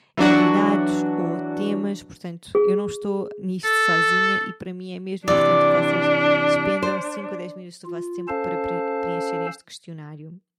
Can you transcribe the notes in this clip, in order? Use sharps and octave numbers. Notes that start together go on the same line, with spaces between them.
E3 F#3 D4 F#4
G#4
A4
C3 E3 D4 D5
C5
F4
C#4 A4 C5 F5 A5